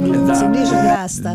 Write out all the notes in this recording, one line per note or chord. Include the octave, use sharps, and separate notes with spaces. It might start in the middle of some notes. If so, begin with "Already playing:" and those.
Already playing: C#3 F3 C#4
D#4
F4
C#3 G#3 C#4 F4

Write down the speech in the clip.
glumci, da. nižeg rasta.